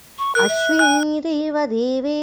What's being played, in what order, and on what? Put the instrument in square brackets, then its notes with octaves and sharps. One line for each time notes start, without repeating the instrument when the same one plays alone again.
[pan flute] C#6
[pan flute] A#4 [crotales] F#6
[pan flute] E5
[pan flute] G#5 [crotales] F#6